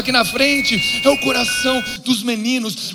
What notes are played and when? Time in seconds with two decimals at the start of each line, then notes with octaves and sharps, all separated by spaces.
0.06 D#7
0.42 C#7
0.77 F7
1.13 D#7
1.48 F#6